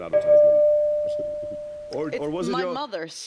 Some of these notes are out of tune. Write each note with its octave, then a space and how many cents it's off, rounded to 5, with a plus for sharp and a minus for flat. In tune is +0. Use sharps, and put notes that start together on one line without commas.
D5 +25